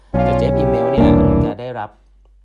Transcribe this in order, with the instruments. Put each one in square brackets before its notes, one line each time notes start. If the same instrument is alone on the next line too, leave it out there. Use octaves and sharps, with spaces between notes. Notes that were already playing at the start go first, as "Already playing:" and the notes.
[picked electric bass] B1 [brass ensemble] F#3 D4 F4 [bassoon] C#4
[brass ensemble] E2 E4 G4
[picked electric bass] E1 C2 [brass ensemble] E3 [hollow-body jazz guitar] A#3 D4